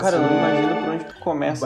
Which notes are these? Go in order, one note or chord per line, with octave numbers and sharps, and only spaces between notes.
D#3 A3 G#4 D5 F#5 A5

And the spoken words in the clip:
Cara, eu não imagino por onde tu começa.